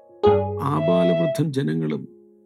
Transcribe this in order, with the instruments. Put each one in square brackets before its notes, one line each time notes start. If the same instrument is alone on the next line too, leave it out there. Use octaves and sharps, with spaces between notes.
[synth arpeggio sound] G2 G#4
[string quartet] E5